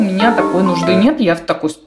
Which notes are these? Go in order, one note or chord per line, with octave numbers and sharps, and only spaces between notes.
G2 A4 A#4
D#4 G4 D#5
F2
A5 C6
A2 E5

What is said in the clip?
меня такой нужды нет, я в такой